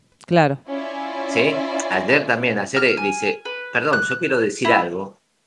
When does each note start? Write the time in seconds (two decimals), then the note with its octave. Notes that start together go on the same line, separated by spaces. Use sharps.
0.68 C#4 E4 F4 D5 E5 G#5
2.76 F6
2.97 G#5
3.45 B4
3.93 F#6
4.65 E4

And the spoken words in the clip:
claro. ¿sí? Ayer también, ayer eh, dice, perdón, yo quiero decir algo,